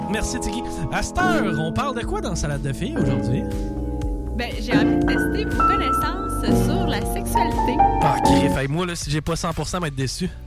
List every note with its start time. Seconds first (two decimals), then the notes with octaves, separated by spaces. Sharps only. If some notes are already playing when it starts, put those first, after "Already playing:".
Already playing: E2 G#3
1.19 G#2 E3 A3 F#6
2.96 G2 D#3 G#3 C#4 G6
4.71 F2 D3 F3 A#3 G6
5.08 G6
5.15 F#6
5.60 E6
6.47 A#2 F#3 B3
7.35 A#5
7.58 A5
7.79 G5
8.01 G#5
8.23 F2 C#3 F#3 A#3 C#4 A5